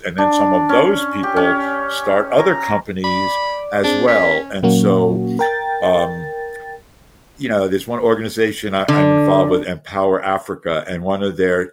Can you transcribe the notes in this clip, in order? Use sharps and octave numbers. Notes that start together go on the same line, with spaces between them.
D4
C#4
G4
C#4
A#5
D5 B5
C4 D4 G#4
C#4 A#4 B6
A#2 F#3 A#3 C#4 F#4
A#4 G5 A6
D3